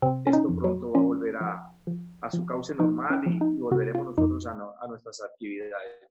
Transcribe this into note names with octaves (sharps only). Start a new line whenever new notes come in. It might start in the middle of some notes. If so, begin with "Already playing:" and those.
C3 C4
C#4
D#4
F2
F#3
F3 C#4
F3
F3
F3
F3 D#4
C#4
F3
D#4
C3 F#4
F4
F2 D#4